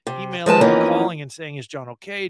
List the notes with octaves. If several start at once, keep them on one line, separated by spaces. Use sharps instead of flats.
C3
F3 G#3 B4 A5
F2 E3 A#3 B3 C#4 D#4